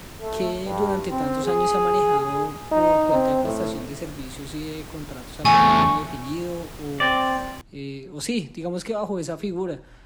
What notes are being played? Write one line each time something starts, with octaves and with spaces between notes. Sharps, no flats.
A3
G2
C4
G#4
G#4
D#4
C4
A2
E2 A3 G#5 C#6
C4 D5